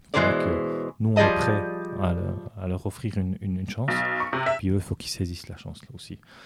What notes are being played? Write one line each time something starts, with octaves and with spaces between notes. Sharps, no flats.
B2 E3 G#3 G#4 C5 D5
F3 G3 G#4 D5 D#5 A5
B1
C#6
C3
E5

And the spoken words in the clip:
Il faudra que nous, on est prêts à, leur offrir une, chance. Puis eux, il faut qu'ils saisissent la chance aussi.